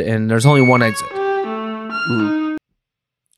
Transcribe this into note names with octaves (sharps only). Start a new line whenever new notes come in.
C#7
C#5
G4
A3
F6
D#4